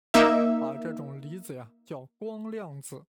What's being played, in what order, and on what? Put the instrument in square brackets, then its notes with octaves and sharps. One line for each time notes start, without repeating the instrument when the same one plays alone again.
[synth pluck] A#3 D#4 E5